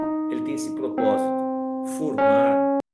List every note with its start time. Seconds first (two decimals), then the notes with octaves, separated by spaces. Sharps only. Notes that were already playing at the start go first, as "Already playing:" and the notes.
Already playing: D#4
0.98 C4
2.18 C#4